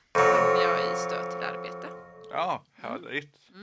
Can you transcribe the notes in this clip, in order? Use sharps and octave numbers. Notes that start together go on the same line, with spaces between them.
F2 F#3